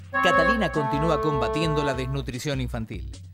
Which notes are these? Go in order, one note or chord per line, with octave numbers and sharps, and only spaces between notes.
C4 C#5
A3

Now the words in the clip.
Catalina continúa combatiendo la desnutrición infantil.